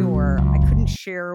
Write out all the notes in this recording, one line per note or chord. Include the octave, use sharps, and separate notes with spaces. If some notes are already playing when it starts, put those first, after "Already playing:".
Already playing: B2 F#3
C#2
C#2
F#1